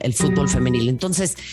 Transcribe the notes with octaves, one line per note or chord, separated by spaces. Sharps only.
E2 F#3 G4 B5 D#6 A#6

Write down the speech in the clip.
el fútbol femenil. Entonces,